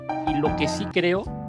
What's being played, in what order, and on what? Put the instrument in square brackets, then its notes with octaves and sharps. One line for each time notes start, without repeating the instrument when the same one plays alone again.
[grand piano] D#4 [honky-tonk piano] G5
[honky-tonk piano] G5
[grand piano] F2 [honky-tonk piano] G5
[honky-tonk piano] D#5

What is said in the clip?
y lo que sí creo